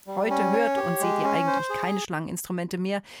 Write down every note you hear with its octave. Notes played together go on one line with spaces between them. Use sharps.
G3
C#4
C#5
G4
G#3
C#4
C5
G#4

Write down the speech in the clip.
heute hört und seht ihr eigentlich keine Schlangeninstrumente mehr.